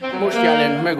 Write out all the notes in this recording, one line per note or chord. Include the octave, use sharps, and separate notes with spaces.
C4
F#3
E3
A#3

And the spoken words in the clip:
Most jelent meg